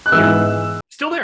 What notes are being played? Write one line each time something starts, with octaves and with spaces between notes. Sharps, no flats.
F#6
G#2 E3 B3 E6